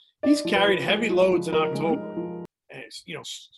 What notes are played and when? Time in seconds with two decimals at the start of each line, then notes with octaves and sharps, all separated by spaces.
0.23 D#4 D5
0.45 F3
0.55 B4
0.66 F3
0.88 G#3
1.09 F3
1.31 F3
1.52 D#4 A#4
1.75 G#3
1.95 D#4
2.17 F3